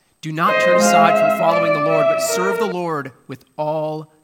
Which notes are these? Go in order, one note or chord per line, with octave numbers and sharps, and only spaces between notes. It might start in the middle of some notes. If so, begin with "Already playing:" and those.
C5 D#5
G#3 F5
E5
D5
E5
A#4